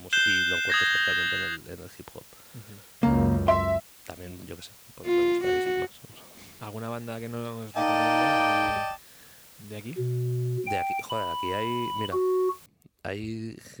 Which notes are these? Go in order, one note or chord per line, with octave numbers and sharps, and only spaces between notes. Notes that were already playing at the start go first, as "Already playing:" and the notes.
F#6 G6 C7 E7 G7
D#6 G#6 A#6
C#2 F#2 C#3 A#3
E5 C6
F4
F#4
A#3 D#4 D5 D#5 G5 A5
B2
G5
B5
F#4